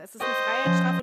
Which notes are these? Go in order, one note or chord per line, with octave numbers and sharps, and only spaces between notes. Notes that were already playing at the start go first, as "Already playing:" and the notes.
C5 D#5 G5 C#6
F3 C#4